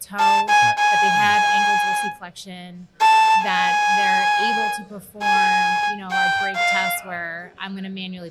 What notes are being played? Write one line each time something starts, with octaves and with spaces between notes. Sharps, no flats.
A5
G#5
G#5
A5
G#5
G#5
G5
F5